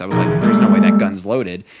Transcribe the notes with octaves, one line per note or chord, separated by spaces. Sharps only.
B2 F3 D#4 G#4 A#4
D2 E3 G#4
G3 G#3 A#3 A4